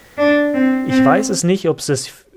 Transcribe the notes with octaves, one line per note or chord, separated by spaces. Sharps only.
D4
C4
C4